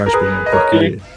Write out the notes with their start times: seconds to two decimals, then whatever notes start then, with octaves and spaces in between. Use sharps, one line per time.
0.06 A#4
0.13 G#4 B4
0.46 D#5
0.52 A#4 C#5